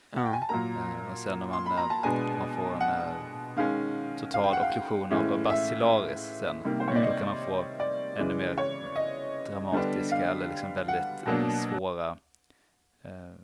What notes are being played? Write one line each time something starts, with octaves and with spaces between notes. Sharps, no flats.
F#5
G5
G#5
A5
A#2 F#3 A#3 A#5
C6
B5
A#5
A5
B2 G#3 B3 D4 G#5
F#5
D#3 G#3 C#4 F5
F5
G5
F#5
F5
A2 E3 G#3 C#4
E5
C3 D#3 G3 A#3
C5
C#5
D5
D#5
D5
C#3 E3 G#3
C#5
D#5
D3 G3 B3 D4
F5
F#5
B2 F#3 A#3 D4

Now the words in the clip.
Ja, Eh, och sen om man, eh, om man får en eh, total okklusion av, av bacillaris sen, mm. då kan man få ännu mer dramatiska eller liksom väldigt svåra